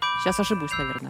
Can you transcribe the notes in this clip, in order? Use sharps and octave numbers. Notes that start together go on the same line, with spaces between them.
B5 D6 G6 D7
E6 G6 C7 F7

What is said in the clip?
сейчас ошибусь, наверное.